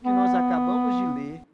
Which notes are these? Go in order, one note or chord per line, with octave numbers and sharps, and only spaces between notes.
B3